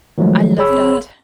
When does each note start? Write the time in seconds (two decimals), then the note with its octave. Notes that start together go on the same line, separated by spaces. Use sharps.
0.18 D#3 F3 F#3 G#3 A3
0.57 G1 G#4 C#5 B5 E6